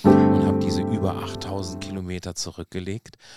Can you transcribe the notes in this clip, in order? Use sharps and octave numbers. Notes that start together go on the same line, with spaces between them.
G2 D3 A3 C4 G4